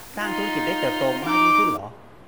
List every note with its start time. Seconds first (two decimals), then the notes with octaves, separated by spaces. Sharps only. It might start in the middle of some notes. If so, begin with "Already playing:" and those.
0.19 D#4 F4
1.24 D#4 D6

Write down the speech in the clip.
สร้างธุรกิจได้เติบโตมากยิ่งขึ้นเหรอ